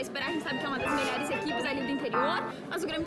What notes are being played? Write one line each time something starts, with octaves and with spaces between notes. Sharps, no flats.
A#5
A#5
G#5
F3 A3 D4 A5
G#5
G#5
A5
A#5
A5
A#5
C3 F3 A3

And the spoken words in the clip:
esperar? A gente sabe que é uma das melhores equipes ali do interior, mas o Grêmio